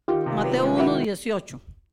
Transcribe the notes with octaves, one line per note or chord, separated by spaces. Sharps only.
D#3 F4 G4
C3
B3
G#3
D#3 E4 F#4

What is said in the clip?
Mateo 1, 18.